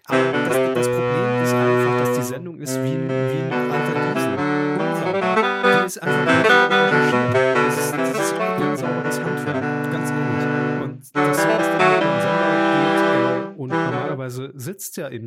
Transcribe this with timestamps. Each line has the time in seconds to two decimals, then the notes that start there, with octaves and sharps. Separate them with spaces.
0.11 C3 E3
0.32 B2 D3
0.49 B2
0.53 C3
0.75 B2
2.66 C3
3.08 C3
3.50 B2 D3
3.72 B2 D3
3.94 B2 D3
4.14 C3 E3
4.36 D3 F#3
4.78 E3 G3
5.04 F#3
5.13 G3
5.21 F#3 A3
5.36 A3
5.42 G3 B3
5.63 G3 B3
6.05 B2 D3
6.26 C3 E3
6.44 A3
6.48 G3 B3
6.69 G3 B3
6.91 B2 D3
7.11 B2
7.34 C3
7.54 B2 D3
7.75 B2 D3
7.92 D3
7.97 C3 E3
8.13 A3
8.18 E3 G3
8.40 F#3 A3
8.60 D3 F#3
8.77 C3
8.81 B2 D3
9.03 B2 D3
9.24 B2 D3
9.46 D3
9.53 C3
9.61 B2 D3
11.15 D3 F#3
11.37 E3 G3
11.48 A3
11.58 E3 G3
11.79 F#3 A3
11.90 A3
12.00 E3 G3
13.70 E3 G3
13.91 D3 F#3
14.03 F#3